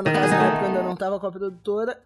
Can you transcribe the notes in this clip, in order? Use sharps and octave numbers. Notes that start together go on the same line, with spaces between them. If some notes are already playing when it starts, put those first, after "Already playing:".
D#3
B3
G#4
D#4
A3